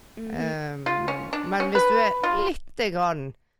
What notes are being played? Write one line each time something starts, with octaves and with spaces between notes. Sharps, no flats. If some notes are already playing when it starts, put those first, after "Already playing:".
F4
C#4
D4
C#4
B4
F4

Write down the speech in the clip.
Mm. Um, men hvis du er lite grann